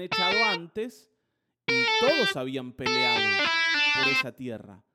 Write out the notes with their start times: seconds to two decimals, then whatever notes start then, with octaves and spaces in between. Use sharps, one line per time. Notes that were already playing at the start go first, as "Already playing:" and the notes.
0.13 A4
0.32 A#4
1.69 A#4
1.88 A4
2.09 G4
2.86 A4
3.16 G4
3.39 D4
3.44 E4
3.74 D4
4.03 C4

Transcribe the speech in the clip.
echado antes y todos habían peleado por esa tierra.